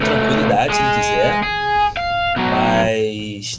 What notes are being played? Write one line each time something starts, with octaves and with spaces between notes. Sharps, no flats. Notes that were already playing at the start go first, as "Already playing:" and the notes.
C#2 A3
G#3 G#4
G#4
F5
B2 F#3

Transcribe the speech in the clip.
tranquilidade, se ele quiser. Mas,